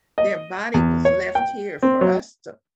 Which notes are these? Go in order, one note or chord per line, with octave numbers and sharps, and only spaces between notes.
D#5
E2
C#5
G5
C4
F#3